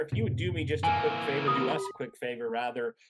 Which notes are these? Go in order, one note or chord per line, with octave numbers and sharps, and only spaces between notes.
F#2 A2 C3
E3 A#3 G#5
G4 B5 D#6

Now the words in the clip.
If you would do me just a quick favor, do us a quick favor, rather.